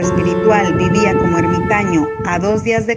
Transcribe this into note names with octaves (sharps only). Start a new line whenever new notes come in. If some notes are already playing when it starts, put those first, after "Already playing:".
F3 F#3 A4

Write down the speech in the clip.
espiritual vivía como ermitaño a dos días de